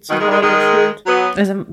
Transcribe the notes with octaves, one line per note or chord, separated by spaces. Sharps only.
B2 D#3
D#3 G#3
D#3 G#3
D#3 G#3
F#3 B3